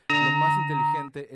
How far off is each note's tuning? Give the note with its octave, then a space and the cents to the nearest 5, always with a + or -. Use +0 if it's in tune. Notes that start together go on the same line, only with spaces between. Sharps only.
D3 +0 A#5 +0 D#6 +45